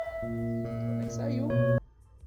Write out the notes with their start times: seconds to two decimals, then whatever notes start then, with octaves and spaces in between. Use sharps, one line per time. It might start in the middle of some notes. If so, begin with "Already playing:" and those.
Already playing: E5
0.22 A#2
0.65 A#2
1.08 A#2
1.50 B2 C#5